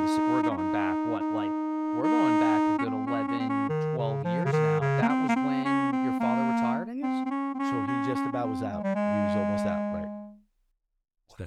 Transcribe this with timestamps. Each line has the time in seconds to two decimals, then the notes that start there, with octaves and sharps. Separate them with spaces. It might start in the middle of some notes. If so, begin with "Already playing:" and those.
Already playing: D#4
0.43 D#4
0.50 C#4
0.58 D#4
1.20 D#4
2.03 D#4
2.78 C#4
2.86 C4
3.06 C#4
3.28 C#4
3.39 C4
3.49 C#4
3.69 D#3
3.98 C#3
4.25 F3
4.45 C#3
4.52 D#3
4.80 C#3
5.02 A#3
5.09 C4
5.28 A#3
5.36 C4
5.65 C#4
5.93 C4
6.20 A#3
7.03 C4
7.26 C4
7.31 C#4
7.54 C4
7.59 C#4
7.87 C#4
8.14 C#4
8.32 C#4
8.43 C4
8.70 G#3
8.83 G3
8.95 G#3